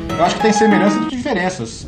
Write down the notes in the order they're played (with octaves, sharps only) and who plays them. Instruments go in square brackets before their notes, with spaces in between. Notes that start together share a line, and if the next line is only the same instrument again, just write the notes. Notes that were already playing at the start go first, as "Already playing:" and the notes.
Already playing: [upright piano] E3 G#3
[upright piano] F#3 [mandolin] E5
[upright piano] G#3 [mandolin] E5
[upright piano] F#3 [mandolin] G#5
[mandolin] G#5
[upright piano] D#3 [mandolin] D#4
[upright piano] E3 [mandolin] D#4